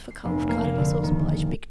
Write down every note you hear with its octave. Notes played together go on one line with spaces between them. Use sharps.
C7
F1
A#3
A#3
D3
D#3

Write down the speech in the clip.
verkauft, gerade mhm. was so aus dem Bereich Big